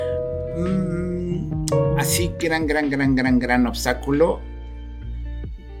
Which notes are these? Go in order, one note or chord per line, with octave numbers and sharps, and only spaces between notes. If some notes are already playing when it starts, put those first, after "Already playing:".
Already playing: B4 D#5
E2
E2
E2
D#3
E2
E2
D#3
D#3
C#3 A#4 C#5
E3
F#2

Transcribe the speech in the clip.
Mm, así, gran, gran, gran, gran, gran obstáculo.